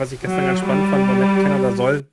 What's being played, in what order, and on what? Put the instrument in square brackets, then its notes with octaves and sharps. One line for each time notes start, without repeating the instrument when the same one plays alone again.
[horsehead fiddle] F#3
G3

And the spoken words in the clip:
was ich gestern ganz spannend fand, weil Matt Canada soll